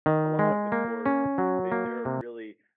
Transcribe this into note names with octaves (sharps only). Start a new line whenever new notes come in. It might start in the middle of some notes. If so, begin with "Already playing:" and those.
D#3
G#3
A#3
C#4
F#3
A#3
C3